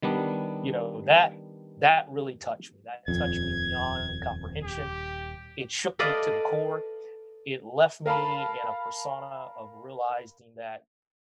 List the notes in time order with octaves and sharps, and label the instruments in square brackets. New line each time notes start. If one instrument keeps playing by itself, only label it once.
[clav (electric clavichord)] D#3 G3 B3 D4
[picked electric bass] D#1 [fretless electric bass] F2 [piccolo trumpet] G#6
[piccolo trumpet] G4
[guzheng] A4 B4 D5 D#5 F5
[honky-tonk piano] A#4 F5 A5 B5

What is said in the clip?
you know, that that really touched me. That touched me beyond comprehension. It shook me to the core. It left me in a persona of realizing that